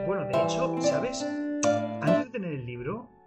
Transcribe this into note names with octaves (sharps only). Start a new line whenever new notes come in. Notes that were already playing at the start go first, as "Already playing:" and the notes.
Already playing: G3
E3 C5 E5
C4
D5
C5 E5
D4
A2 D5 F5
D4 C5 E5